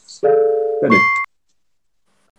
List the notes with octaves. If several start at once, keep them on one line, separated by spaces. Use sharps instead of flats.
G#4 A4 D5 F5
C#6 C7